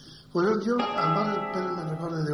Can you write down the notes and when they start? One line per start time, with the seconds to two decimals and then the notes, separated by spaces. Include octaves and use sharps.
0.79 C4 D4 G#4
0.98 E5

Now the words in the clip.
Collons jo, a mare Pérez me recorda de